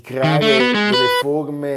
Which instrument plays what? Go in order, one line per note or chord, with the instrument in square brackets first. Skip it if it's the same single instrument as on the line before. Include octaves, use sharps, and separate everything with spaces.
[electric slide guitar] D#3
A3
B3
G#3
B4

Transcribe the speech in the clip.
creare delle forme